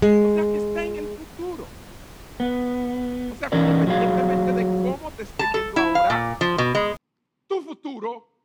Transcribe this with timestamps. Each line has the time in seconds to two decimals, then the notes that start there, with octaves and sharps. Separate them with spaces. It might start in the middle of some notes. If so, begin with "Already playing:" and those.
0.02 G#3
2.40 B3
3.52 E3 C#4 D#4 A#4 D5
3.87 F#3 G3 F4 G#4 F5
5.39 A5
5.54 A4
5.76 E4
5.95 F5
6.10 A#2
6.41 F3
6.58 B2
6.75 G#3